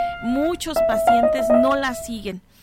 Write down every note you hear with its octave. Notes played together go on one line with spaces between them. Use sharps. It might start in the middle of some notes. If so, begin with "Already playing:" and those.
Already playing: F5
E5
E5
F5
D#5
E5
D#5
E5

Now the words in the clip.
muchos pacientes no las siguen